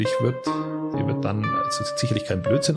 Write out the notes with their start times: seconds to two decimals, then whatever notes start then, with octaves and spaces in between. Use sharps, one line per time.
0.05 C5
0.47 D#3
0.94 C#3
1.44 D5
2.46 C#5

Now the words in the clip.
ich würde ich würde dann also sicherlich keinen Blödsinn